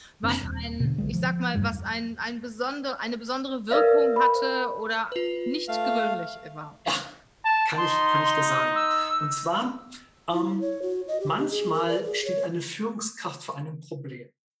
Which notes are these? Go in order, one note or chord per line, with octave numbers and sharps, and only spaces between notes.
F1 A#3 C4 D4
D#1
B2 D3
B1 G#3
F3
E1 G2 F#3 G#3
A#4 B4 D5 E5 F5
B5
C5
F4 B4
A3 F5
A5
D#4 C6
E6
E4
C#5
F#4
D#5
G4
G4
G#4
A#4
D5
G#4
C#5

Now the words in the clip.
was ein, ich sag mal, was ein, ein besondere, eine besondere Wirkung hatte oder nicht gewöhnlich war. Ja, kann ich, kann ich dir sagen. Und zwar, ähm, manchmal steht eine Führungskraft vor einem Problem.